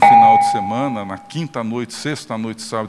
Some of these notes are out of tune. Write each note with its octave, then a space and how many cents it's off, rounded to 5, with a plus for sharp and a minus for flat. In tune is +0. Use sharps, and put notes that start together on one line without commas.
G#5 -45